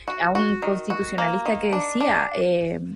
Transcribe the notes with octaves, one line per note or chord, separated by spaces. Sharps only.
F#4
F#4
D#3
F#4
A#3
D#3
D4
D4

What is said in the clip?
a un constitucionalista que decía, eh,